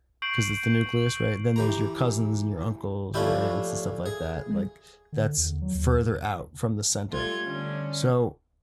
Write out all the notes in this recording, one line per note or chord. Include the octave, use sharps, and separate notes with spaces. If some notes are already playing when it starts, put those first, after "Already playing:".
C#6 G6 C7 D7 F#7
E3 G4 A#5
A2 F3 C#4 D4 E4 G4
G#4
D3
E2
F#3
D#2
G3 A3 F4 G#6
D3 C#4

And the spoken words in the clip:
because it's the nucleus, right? Then there's your cousins and your uncles and your aunts and stuff like that. Mm-hmm. Like that's further out from the center. So